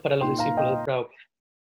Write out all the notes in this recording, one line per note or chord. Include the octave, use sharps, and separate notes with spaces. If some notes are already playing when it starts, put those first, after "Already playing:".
A#2 A#3 D#4 G5 C6
F5 A#5
D#5 G5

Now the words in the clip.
para los discípulos de Prabhupada.